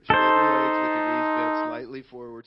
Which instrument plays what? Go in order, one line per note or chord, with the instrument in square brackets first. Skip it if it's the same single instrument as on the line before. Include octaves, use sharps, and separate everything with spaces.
[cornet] D#4 [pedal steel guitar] A4 C5